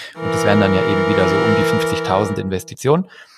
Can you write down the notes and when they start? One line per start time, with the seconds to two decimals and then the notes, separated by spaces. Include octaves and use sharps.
0.19 E3 A#4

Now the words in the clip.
und das wären dann ja eben wieder so um die 50.000 Investitionen.